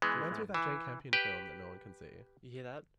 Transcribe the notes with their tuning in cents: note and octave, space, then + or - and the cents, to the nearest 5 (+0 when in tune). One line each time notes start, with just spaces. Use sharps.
E3 +0 G#3 +5 B3 +20
E3 +0 E5 +15
G4 +0 B4 +0 G5 +0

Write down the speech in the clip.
Reminds me of that. Jane Campion film that no one can see. You hear that?